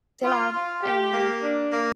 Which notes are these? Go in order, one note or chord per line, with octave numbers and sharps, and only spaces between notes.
F4
F4
G4
A#3
D4
A#3